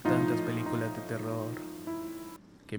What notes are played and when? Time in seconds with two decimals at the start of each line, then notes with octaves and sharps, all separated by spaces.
0.05 A2 F3 D#4 F4
0.66 D#4
1.87 E4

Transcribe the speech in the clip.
tantas películas de terror. Que